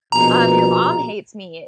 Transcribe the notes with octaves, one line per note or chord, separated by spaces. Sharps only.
A#1 B2 A#5